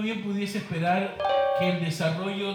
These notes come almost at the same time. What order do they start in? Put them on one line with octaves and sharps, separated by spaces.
D5 G5 C#5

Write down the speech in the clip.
bien pudiese esperar que el desarrollo